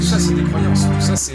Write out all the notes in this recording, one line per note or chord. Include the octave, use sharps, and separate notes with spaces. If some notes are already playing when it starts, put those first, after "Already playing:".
Already playing: D#2 D3 F3
B5
G2 D3 G3 G#5
F5